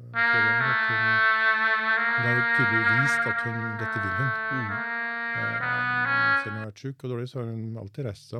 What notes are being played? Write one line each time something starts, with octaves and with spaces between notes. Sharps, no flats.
A#3
A3
A#3
A#3
A3
A#3
B3
C#4